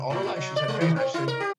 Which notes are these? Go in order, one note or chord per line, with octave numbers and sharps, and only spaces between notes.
A2
A2
F#3
D5
G#3
D#3
C4
E4
A#4
G4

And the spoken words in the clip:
all her life she's had pain. I said,